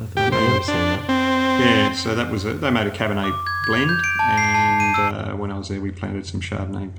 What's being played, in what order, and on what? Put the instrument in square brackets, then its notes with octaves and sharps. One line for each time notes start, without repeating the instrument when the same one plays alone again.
[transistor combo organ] G4
C5
D4
C4
[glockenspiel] D6
G#6
G#6
F7
G6
D7
A5
C7
A5
D#7
E6